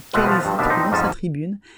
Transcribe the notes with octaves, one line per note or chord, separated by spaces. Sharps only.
B2 A3 C4 F#4 B4
F3 A5
G2
D#2 B2 D4 E5
C4 D#4
F2 G#2 C#4 G#5 A5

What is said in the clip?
Calaisie trouvant sa tribune,